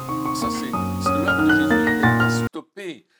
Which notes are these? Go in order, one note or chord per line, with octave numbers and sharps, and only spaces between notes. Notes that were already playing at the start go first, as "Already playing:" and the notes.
Already playing: C3 C4 C6 D#6
D#3 C#6
C#6
A#3 C#6
F#2 D#6
C#4 D#6
F6
D#3 F6
F#6
A#3 A6
A#6
A#2 A6
F6